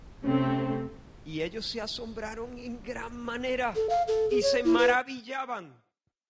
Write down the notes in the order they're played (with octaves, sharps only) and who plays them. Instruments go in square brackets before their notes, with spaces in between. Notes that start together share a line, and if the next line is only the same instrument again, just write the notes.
[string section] C3 A3 C4 [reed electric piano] C#4
[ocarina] A4
F5
A4
G#4
C#5
E4
B4